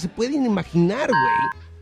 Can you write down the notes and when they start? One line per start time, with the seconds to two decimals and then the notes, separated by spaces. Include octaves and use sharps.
1.12 A#5 C6 G6 G#6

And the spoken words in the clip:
se pueden imaginar, güey.